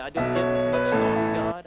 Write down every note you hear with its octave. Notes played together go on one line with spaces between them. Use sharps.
B1 B2 E5
C#5
C#5
B4
A1 A2 E3 A4
E4